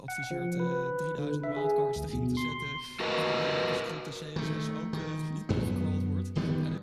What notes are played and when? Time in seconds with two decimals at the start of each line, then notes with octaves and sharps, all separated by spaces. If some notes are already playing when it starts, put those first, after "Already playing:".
0.08 F#5
0.31 F3
0.60 B4
1.18 D3
1.44 E5
1.57 G#4
1.96 D2
2.13 B2
2.37 C6
2.52 C6
3.00 F#4 A#4 B4 D#5
4.36 D#3 A3
4.93 D#3
5.49 F#2 B3
6.35 D1 D#3 G3 B3